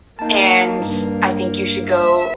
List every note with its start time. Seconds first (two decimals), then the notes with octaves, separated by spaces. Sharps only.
0.19 A#3 D#4 A5
0.81 G2 A#3
1.86 E5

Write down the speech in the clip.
and I think you should go